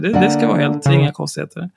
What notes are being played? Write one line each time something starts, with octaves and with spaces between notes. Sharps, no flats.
D3 A#3 D5 F#5
C#3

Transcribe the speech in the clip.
Det, det ska vara helt, inga konstigheter.